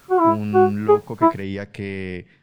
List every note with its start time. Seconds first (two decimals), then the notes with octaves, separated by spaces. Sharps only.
0.10 F#4
0.20 E4
0.54 F#4
0.88 G#4
1.22 E4